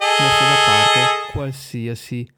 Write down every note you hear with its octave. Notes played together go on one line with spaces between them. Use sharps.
G#4 A4 D#5